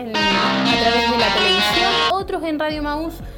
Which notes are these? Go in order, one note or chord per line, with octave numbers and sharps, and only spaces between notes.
D#4
C2
A#3
G3
F#4
G#3
A#3
D#3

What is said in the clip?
a través de la televisión, otros en Radio Maús